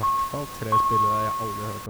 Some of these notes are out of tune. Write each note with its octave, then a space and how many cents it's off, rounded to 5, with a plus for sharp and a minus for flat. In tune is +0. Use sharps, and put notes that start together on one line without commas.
C#6 -30
C#6 -25